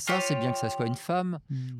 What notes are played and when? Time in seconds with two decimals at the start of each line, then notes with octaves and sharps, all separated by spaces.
0.07 F4 G4 C#5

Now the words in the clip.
ça, c'est bien que ça soit une femme Mhm.